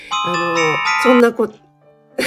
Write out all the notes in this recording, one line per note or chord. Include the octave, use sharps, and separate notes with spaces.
G#5 C6 D#6 E6 D#7
D6 A6 E7
B5 E6 A#6 C#7 D7 F7
A5 D#6 F6 B6 D7 D#7
C6 E6 F6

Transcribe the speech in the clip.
あの、そんなこ、